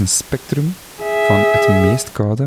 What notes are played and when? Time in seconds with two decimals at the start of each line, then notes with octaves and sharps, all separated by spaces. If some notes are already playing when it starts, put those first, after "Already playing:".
1.02 G#4 E5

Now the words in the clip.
een spectrum van het meest koude